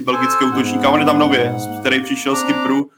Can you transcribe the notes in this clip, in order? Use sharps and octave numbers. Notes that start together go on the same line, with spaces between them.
A4 C5 G#5
G#2 B3 F#5
A#3
C4 D4 A#5 D6